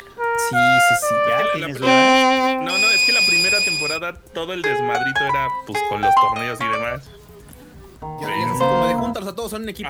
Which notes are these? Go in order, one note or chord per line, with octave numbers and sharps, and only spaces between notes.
A#4
F5
D5
C4
D#7
G#4
F#5
G#5
B5
G#4
G5
C6
D#5
C#4
D5
D#3
B4 A5 B5
A#3 C5
E4